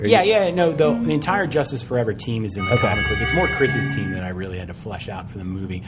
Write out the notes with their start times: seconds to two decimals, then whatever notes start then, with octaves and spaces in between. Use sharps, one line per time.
0.24 C#4
0.41 F#2
0.58 C#5
0.83 A#3
1.04 D3
1.28 B3
2.60 F#2 G4 F#5 D#6
2.95 C#2 G#6
3.68 C#3 A3 C#4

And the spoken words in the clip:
or Yeah, you- yeah, no, the, the entire Justice Forever team is in the Okay. comic book. It's more Chris's team that I really had to flesh out for the movie.